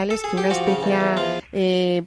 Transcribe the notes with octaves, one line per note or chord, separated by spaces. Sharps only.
A4
G#4
G4
F3 F#4
C#3
E2
E2
F3 F4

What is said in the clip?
Alex, que una especia eh,